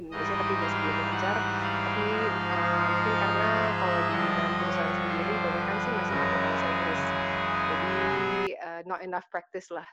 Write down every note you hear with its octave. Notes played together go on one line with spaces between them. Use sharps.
G#2 E3 G3 D#5
F5
F#5
F5
G#2 F3 G#3
F5
E5
G2 D3 F3 D#5
C#5
C5
B4
F#2 C#3 E3 G#3 A#4
G#4
B2 F#3 G#4